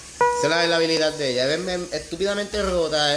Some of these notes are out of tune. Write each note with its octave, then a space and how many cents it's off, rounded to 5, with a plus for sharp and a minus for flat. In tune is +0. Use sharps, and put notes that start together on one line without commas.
B4 -30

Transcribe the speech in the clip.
Esa es la, la habilidad de ella. Es, es- estúpidamente rota.